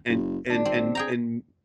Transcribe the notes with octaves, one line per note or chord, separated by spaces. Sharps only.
F#1
G#1 D4
C4
G#4 G5 A#5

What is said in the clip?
And and and and